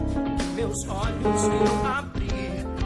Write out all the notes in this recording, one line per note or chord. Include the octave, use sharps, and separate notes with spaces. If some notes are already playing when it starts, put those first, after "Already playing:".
Already playing: C#4 D#4
C#4
G#3
G#3
G#3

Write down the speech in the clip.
que meus olhos eu abri